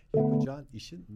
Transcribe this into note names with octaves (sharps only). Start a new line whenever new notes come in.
D3 A3 B3